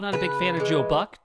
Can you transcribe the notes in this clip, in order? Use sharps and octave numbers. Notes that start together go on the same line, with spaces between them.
C#3 B4
E3 G#3